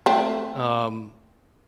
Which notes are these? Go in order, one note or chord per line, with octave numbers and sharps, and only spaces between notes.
A3 C4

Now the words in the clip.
um,